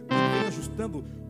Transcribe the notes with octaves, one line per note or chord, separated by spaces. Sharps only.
C3 G3 C4
A4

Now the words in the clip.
ele vem ajustando